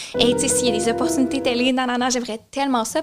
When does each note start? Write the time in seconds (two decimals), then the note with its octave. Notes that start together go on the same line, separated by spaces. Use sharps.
0.14 F2 C3 D#3 G3 B4
0.32 A#4
0.50 B4
0.67 F4
0.84 F4
1.02 E4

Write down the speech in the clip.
hey, tu sais, s'il y a des opportunités télé, non, non, non, j'aimerais tellement ça